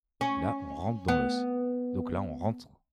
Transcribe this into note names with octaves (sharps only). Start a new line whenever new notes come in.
C#4
B3